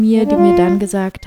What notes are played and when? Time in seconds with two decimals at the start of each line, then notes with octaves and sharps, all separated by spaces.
0.15 A#3
0.25 D4
0.35 F4